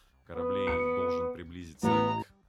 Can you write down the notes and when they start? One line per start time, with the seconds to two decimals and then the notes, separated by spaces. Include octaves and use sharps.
0.35 B3
0.67 C#7
1.83 A1 B3 A#5